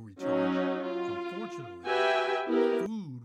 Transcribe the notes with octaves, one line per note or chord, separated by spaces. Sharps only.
F#3 C#4 D#4
F4
F#4 G4 B4 E5 G5 G#5
B3 E4 G4 A#4